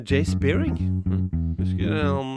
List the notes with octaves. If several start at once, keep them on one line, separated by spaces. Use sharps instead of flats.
F#2
F#2
F#2
F#2
E2
F#2
F#2
E2
F#2
F#2
G#2
F#2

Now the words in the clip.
Jay Spearing. Mm. Husker han